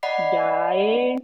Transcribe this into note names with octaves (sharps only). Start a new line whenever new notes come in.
D5 D#5 F#5 B5 C7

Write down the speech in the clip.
ya